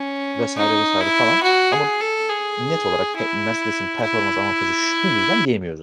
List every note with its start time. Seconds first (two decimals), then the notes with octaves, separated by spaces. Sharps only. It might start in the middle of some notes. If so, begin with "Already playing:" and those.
Already playing: C#4
0.58 D#4
1.01 E4
1.43 F#4
1.72 G#4
2.01 A4
2.29 G#4
3.17 E4
4.02 E4